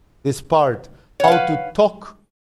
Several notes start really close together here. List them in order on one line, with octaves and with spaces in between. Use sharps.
C#5 F#5 F5 B4